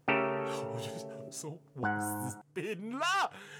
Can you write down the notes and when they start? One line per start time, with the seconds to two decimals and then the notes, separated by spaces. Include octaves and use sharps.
0.08 C#3 A3 G4 A4 A#4
1.83 G#2 F#5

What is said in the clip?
然 后我就想说，我死定了，